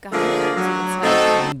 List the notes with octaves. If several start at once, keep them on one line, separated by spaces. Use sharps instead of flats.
D3 F3 A3 A#3 G#4 D5
F#3
A3 C4 D#4 F#4 A4